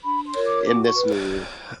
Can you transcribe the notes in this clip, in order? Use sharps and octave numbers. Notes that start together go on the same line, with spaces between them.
D4 B5
C6
F4 A#4 C#5
D6
F#4 D6
C#6
B4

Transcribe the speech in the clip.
in this movie.